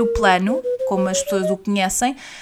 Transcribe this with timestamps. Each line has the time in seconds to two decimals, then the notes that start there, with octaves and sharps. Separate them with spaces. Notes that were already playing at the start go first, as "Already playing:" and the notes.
Already playing: A#4
0.48 C5
0.64 B4
0.79 C5
0.95 C5
1.11 C#5
1.26 D5
1.42 D#5